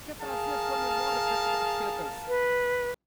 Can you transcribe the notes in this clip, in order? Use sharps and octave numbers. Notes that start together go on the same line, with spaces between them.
G#4 A#4 F5 A5
B4